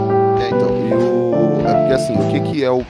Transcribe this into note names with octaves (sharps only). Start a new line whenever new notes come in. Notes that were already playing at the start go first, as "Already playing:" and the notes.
Already playing: A2 G3
G4
B2 G3 B4
C5
D3 F3 A3 D5
F5
E5
A2 E3 G3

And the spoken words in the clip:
É, então, e o. É porque assim, o que que é o.